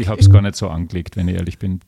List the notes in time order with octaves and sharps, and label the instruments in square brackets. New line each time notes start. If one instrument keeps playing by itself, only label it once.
[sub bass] G2